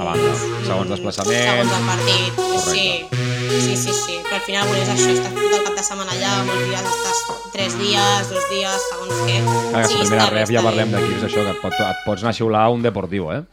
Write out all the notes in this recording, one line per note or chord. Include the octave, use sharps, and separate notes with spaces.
A#2 G#4
G#4
A#2 A#4
B4
F#4
B2
G#4
G#4
A#4
B2 G#4
F#4
G#4
B2
B4
A#4
A#2
B4
C#5
B4
A#2 B4
A#4
G#4
A#2
G#4
G#4
F#5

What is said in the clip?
A banda, segons mm, desplaçament. Segons el partit. Correcte. Sí. Sí, sí, sí, però al final, bueno, és això, estàs tot el cap de setmana allà, molts dies estàs tres dies, dos dies, segons què. Clar, que sí, si primera ref ja parlem d'equips d'això, que et, pot, et pots anar a xiular un Deportiu, eh?